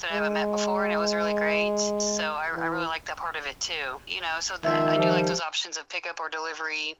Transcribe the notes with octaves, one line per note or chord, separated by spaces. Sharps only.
G#3
E3
C#2 D#3 F3 E5
F3 G3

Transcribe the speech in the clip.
that i haven't met before and it was really great. So i, I really like that part of it too. You know so th- i do like those options of pickup or delivery.